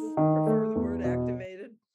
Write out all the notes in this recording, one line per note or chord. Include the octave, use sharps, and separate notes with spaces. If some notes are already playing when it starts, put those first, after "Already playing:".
Already playing: D#4
D#3
A3
E2
B2